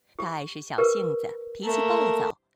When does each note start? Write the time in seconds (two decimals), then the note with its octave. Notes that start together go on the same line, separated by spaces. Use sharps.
0.19 G4
0.78 G4 A#4 B4
1.64 A3 A#3